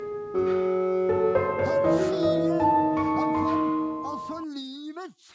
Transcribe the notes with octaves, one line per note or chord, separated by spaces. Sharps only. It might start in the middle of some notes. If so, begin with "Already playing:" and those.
Already playing: G#4
F#3
A4
C5
C#5
E3 D#5
F#3
E3
D#5
D#3 A5
C#6
C6